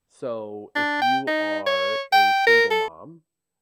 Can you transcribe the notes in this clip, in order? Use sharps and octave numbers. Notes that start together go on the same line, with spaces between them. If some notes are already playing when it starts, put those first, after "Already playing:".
D4
G5
D#4
C#5
G5
A#4
A4